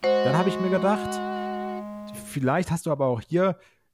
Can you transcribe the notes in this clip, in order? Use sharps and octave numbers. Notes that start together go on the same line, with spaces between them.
G#3 F#4 C5